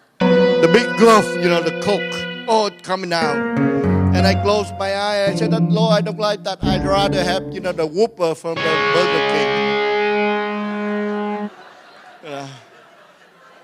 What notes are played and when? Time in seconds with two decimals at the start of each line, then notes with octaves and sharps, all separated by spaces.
0.21 F3 F#3 B3 B4
3.22 A#3
3.57 C#3
3.84 F#2
4.19 F5
5.27 E3 F3 D4 F4
6.63 C#2 D3
8.57 G#3 C#5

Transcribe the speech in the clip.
The big goof, you know, the Coke. Oh, it's coming out. And I closed my eye. I said, that, Lord, I don't like that. I'd rather have, you know, the Whopper from the Burger King. uh,